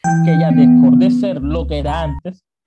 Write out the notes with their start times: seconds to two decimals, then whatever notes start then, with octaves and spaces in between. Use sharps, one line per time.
0.04 E3 G5
0.50 B3
0.95 C#3
1.42 C#2
1.87 C#3 A#5